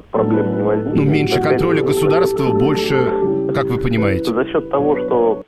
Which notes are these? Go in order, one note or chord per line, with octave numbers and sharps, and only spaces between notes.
A2 F#3 B3 D4 A4
B4
B4
A4
A2 F#3 B3 D4 G4
F#4
F#4
G4
A4
F#3 B3 E4 G4
A4
G4
A4
G4
A4
G4
A4
F#3 A3 D4 G4
A4
G4
A4
G4
A4
G4
C#3 G3 C#4 E4 G4
E3 G3 C#4 E4 B4
B2 F#3 B3 D4 C#5
B4
B4
C#5